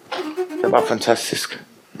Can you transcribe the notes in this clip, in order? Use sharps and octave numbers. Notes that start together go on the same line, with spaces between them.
F#4
D#4
F#4
D#4
F#4
G4
A4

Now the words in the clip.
Det er bare fantastisk.